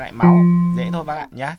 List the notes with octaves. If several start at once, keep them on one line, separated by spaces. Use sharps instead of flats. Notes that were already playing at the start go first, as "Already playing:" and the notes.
F3